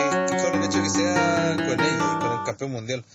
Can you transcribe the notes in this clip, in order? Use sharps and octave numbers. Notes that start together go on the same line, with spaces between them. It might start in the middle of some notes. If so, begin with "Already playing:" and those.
Already playing: C#4 F#5
F#3
F#3
G2
G2
G2
E3 A#4
E3
E3
E3 A#4
D4
D4